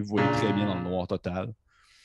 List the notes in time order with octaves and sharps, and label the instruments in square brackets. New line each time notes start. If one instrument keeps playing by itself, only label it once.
[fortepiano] A#2 C#3 D4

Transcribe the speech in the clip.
Vous voyez très bien dans le noir total.